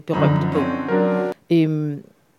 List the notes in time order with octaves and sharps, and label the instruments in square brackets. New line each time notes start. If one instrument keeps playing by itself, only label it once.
[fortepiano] F#2 B5 [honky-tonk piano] D3 F3 [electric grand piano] D#4
[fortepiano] C4 C#4
[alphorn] F#3 [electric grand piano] D4 A#4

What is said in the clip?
berømte bog. Øhm,